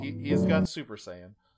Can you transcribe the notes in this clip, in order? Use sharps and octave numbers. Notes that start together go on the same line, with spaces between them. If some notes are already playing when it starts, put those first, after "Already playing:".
Already playing: G#2 E3 B3
F#2 D3 F#3 A3 D4